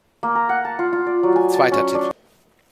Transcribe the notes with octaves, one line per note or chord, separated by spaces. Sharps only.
A#3
A#5
F#5
A5
F4
F4
D5
F#3
G#5
A5
C#4
D4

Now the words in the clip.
Zweiter Tipp.